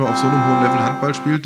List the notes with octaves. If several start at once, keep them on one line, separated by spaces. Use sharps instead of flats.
A#2 G3 C4 C5
A#2 G3 C4